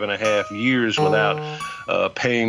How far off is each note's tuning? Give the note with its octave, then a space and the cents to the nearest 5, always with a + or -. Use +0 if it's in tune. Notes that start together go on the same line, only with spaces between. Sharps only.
D#5 +10
D#3 -45
C#6 +45